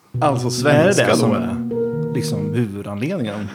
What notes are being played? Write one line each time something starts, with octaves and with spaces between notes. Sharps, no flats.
B2
B3
A#3
A#4
D#3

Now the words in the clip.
Alltså är det svenska det då. som är liksom huvudanledningen?